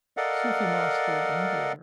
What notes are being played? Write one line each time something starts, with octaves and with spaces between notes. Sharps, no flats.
A4 A#4 D5 D#5 F5 F#5